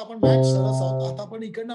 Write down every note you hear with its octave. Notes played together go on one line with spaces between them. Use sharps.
C3